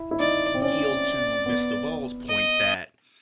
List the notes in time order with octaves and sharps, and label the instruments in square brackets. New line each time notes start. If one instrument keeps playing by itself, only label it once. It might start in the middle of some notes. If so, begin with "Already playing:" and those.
Already playing: [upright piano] E4
E4
[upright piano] D#4 [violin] D5
[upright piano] C4
[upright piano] C#4 [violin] D5
[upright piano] B3
[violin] D#5